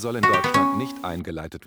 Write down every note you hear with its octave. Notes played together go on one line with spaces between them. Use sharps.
F#4
G4
B3
C#4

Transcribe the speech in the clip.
soll in Deutschland nicht eingeleitet